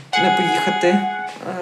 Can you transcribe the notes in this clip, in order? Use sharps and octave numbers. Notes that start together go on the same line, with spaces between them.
G#4 F#5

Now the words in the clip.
не поїхати.